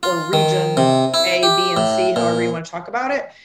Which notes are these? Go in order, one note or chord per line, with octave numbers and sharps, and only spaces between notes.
F4
D#3
C3
E4
G4
A2
A#2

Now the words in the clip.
or region A, B, and C, however you want to talk about it.